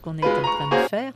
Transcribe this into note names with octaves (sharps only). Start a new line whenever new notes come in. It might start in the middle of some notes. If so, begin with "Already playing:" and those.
G#3 F4 B4
A#5 C#6
A#3 C#4 F#4 G#4 C5 F5